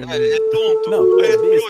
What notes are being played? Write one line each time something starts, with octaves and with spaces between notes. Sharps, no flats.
A4
F#4
A#4
A4
A4